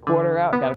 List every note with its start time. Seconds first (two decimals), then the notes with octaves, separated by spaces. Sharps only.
0.07 D3
0.53 B3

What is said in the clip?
quarter out. I got a